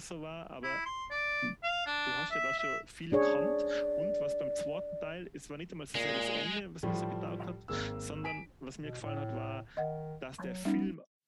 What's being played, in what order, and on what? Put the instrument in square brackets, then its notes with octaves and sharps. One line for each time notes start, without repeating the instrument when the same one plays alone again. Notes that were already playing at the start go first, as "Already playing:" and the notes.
[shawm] E4
C6
D5
F5
D4
E5
E5
[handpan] D4 G#4 C#5 [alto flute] D5
[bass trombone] A#2 [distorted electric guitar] G#3
[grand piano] A2 F3 G3
G#1 A#3 E6
G#5 B6 D7
[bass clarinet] B2
A2
[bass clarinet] D#3 [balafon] D#5 F#5
[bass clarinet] F#3
[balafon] G3 C#4 D#4 [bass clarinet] B3